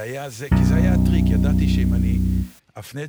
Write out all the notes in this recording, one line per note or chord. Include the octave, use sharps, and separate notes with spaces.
B1 F#2